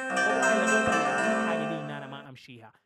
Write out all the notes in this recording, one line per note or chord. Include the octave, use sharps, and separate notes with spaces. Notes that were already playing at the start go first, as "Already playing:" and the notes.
Already playing: C4
C2
D5 G5
C3
C5 E5
A3
C4 C5 E5
C2
A4 D5
C3
E4
A3